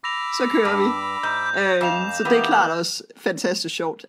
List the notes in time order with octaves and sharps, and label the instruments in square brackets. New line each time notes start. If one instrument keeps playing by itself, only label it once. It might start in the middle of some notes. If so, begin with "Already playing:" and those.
[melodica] B5 D6 E6 [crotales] A#6 F7
[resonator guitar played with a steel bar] G2
[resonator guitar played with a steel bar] G#2 [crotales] G6
[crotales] G6
[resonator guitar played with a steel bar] F2 F5 [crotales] D6 E7 F7
[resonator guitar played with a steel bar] E3 [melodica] A#3 B3 G4